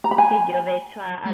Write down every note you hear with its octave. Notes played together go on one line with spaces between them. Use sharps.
A#5
B5
G#5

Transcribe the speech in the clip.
que yo de hecho a, a.